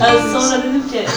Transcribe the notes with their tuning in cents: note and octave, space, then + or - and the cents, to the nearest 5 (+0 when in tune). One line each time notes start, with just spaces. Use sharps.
D4 +0 D6 +0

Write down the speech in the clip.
Ee, Please. sonra dedim ki